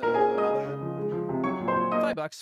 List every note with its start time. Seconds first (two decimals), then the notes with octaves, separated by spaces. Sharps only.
0.02 A#2 A#4 A#5
0.14 C#4 G#4 G#5
0.34 G#3 D#5 D#6
0.50 C#3
0.65 C#3
0.81 F3
0.97 G#3
1.12 F3
1.29 C3
1.44 F#3 C#5 C#6
1.60 A#2
1.68 C5 C6
1.76 A#2
1.91 A#3 D#5 D#6